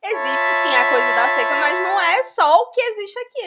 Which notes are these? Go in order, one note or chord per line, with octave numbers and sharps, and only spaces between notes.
F4 C#5 E5 A5 B5